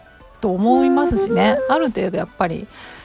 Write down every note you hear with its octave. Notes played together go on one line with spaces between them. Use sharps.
F4
G4
A#4
C5
D5
C5